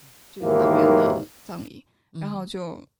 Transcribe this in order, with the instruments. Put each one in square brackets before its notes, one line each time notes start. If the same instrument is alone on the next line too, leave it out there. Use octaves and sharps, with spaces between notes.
[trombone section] D#2 G#2 B2 D#3 E3 A#3